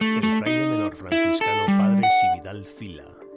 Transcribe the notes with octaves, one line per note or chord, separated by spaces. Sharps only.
A3
A3
D#4
E4
A4
G3
F#5